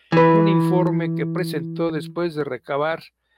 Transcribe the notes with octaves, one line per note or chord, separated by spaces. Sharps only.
E3 B4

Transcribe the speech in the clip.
en un informe que presentó después de recabar